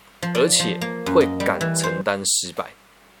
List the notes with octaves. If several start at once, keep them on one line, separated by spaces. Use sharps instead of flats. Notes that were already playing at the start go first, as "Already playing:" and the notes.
F3
D5
F3
A#3
F#2
D#5
G3
E3
C5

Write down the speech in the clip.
而且会敢承担失败。